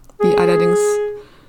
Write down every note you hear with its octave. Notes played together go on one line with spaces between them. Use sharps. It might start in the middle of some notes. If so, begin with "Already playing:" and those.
G#4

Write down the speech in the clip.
die allerdings